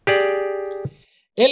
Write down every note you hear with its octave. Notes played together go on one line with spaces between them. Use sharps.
G4 G#4 D5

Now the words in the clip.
El